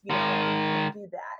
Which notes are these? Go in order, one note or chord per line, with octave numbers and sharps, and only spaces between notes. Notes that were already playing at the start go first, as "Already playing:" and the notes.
D#3 G#3